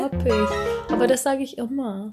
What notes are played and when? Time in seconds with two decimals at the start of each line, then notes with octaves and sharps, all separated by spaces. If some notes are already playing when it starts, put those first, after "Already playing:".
0.12 E2 F3
0.29 C#5 B5 D#6 F6
0.49 C#2 G#4 E5 E6 A#6
0.66 A#4
0.89 F3 G3 D#4 F4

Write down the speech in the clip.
Hab ich. Aber das sage ich immer.